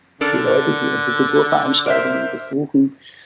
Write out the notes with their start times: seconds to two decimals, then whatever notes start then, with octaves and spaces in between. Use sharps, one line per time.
0.21 D3 D4 A4 A#4
1.86 A#4 C5 E5